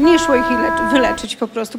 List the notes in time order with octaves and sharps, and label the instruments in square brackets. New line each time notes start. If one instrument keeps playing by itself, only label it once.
[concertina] E4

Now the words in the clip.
Nie szło ich wyleczyć po prostu.